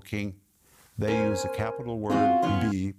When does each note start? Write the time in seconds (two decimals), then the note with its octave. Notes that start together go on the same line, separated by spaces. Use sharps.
1.08 C#4 A#4 C5 G#5
2.10 C4 C#4 F4 F#4 G#4 F5
2.42 B3 C#4 F4 C#5 C6